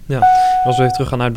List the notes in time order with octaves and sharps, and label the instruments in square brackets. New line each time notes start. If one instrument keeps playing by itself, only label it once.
[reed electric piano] F#5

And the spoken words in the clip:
ja. Als we even teruggaan naar het